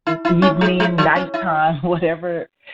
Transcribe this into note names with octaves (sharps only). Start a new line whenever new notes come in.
E4
E4
C#4
G#3
G#3
F#3
C#4
E4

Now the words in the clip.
evening, nighttime, whatever